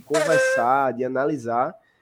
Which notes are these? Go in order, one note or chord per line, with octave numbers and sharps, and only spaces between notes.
E5
D#5
D5
C5